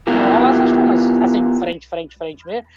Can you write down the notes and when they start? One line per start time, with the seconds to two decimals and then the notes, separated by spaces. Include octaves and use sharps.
0.07 B3 E4 F4 G4 A#4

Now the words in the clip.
Não é lá essas coisas, mas assim, frente, frente, frente mesmo.